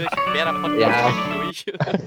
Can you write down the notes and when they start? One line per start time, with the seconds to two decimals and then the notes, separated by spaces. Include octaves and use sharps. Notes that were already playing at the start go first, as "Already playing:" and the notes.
0.17 C#5
0.26 F#3 D5
0.46 D3
0.66 D4
0.86 A3 B4
1.04 F#3 C#5
1.17 D5
1.25 D3
1.31 E5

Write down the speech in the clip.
Ich habe mehr der Podcast, ja. nicht durch.